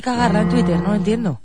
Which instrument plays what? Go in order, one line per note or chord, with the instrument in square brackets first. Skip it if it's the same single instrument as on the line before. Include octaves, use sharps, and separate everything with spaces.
[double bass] D#2 F3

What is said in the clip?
cagarla en Twitter? No lo entiendo.